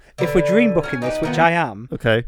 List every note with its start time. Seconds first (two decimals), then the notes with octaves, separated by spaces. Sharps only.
0.18 D3 B4
0.83 C#4 G#5
1.02 D#4 G4 B4
1.23 D#3 B3 F4